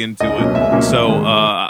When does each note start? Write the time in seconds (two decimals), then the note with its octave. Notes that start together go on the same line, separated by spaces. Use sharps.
0.20 C#2 D#5
0.38 B2 F#3 A#3 C#4
0.54 C#2 E5
0.72 B2 F#3 A#3 C#4
0.89 A1
1.06 G#2 D#3 G#3